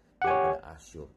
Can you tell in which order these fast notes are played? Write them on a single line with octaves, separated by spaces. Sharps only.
F#5 G4 G#5 C#5